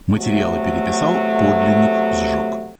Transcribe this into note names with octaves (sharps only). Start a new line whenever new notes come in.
E2 C3 F#3 A3